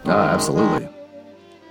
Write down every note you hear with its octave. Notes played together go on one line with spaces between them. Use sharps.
F#2 D#3 G#3
D#3 G#3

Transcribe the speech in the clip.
Ah, absolutely.